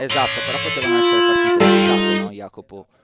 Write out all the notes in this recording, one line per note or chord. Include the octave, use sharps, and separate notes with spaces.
A4 C#5 C6
E4 F4
D#3 G3 G4 A4
D#4